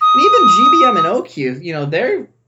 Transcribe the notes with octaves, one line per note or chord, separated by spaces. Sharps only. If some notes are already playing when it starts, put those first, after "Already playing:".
D#6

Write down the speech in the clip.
And even GBM and Ohq, you know, they're